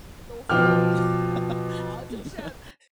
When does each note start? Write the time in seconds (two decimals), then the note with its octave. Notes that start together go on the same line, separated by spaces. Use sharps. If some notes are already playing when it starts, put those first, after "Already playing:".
0.49 B2 F3 G5 D6 F6